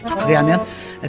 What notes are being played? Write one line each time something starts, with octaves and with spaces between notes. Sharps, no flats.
A#3
E4
G3
A3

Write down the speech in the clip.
porque realmente a